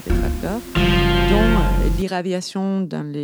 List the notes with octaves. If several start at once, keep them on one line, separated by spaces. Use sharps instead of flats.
C4 F4
F#1 F3 G3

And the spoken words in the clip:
de facteurs, dont euh, l'irradiation dans